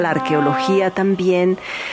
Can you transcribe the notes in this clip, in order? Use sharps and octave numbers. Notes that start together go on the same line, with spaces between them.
C4